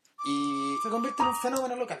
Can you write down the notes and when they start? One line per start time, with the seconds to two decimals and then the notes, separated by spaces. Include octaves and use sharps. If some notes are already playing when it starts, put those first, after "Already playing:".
0.19 D6
1.20 A#5 D#6 F7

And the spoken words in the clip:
y se convierte en un fenómeno local.